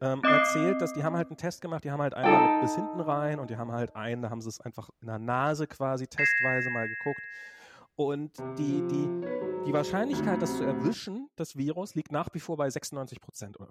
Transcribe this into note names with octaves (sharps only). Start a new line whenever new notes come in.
C4 D#5 D6 D#6 C7
D#4 A4 G5
G#6 A#6 C7 E7
C3
F3
B1 B4 C#5
G#2 F#3
F1 D2 F#3
C3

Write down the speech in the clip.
ähm, erzählt, dass die haben halt einen Test gemacht, die haben halt einmal mit bis hinten rein und die haben halt einen, da haben sie es einfach in der Nase quasi testweise mal geguckt. Und die, die, die Wahrscheinlichkeit, das zu erwischen, das Virus, liegt nach wie vor bei 96 Prozent oder